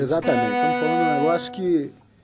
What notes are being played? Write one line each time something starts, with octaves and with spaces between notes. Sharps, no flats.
B3 F#5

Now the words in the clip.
Exatamente. Estamos falando de um negócio que,